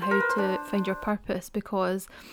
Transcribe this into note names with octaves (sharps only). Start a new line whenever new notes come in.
C5
A#4
B4
C5
D4